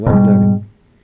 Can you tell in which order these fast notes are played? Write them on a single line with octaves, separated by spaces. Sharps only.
B2 G#2 G3